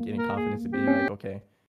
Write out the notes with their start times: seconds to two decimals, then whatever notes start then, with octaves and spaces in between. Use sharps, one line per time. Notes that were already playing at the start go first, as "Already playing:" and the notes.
Already playing: A#3
0.19 A#4
0.37 G#4
0.73 C4 G4
0.87 C#4